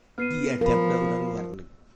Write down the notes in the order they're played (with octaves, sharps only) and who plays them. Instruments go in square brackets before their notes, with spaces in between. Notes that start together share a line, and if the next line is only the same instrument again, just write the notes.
[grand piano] B3 [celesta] F6 C7 D#7
[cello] F3 [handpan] A#4 [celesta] F5 B5